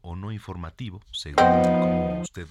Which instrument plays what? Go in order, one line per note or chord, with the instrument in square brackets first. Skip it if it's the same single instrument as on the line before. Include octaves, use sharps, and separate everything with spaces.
[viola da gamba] F3 D#4 [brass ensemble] B3 [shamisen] C4 [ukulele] D#5 F#5